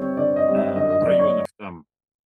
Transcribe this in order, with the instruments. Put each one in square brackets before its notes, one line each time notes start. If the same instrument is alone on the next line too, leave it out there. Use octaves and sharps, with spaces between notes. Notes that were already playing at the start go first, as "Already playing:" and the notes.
Already playing: [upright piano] D3 G3 C4 C5 C#5
D3 D5
D#5
G3 C4
E5
D3 D#5
D#5
F#3 A#3 D4 D5
C#5